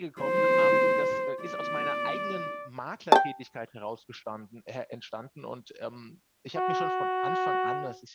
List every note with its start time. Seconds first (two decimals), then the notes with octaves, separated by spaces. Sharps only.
0.22 C5
1.43 D5
3.12 G5 A5
6.56 F#4